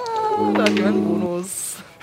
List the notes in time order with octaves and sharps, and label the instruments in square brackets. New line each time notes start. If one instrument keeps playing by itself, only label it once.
[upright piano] B4
A4
G#4
[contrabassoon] G#2 [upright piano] F#4
[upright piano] A4
G#4
F#4
E4
F#4